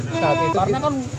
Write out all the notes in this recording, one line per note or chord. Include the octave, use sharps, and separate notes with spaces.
E4